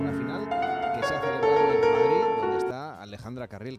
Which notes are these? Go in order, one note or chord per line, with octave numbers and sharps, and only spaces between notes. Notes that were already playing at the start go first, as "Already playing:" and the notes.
Already playing: F#2 C#3 A3
F5
F#5
F5
C#5
A#4
A4
A#4
A4
A#4
A4
A4
F#4